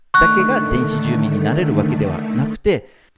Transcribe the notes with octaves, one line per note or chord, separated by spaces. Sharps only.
D3 D#3 A3 C#6 F#6